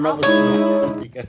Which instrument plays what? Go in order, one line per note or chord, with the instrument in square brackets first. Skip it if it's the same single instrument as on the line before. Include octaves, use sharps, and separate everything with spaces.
[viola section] G#3 D#4 E4 [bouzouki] C#5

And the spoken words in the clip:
nova, semântica.